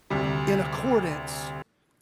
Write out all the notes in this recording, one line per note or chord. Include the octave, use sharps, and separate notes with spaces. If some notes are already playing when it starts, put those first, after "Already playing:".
D2 C3 G3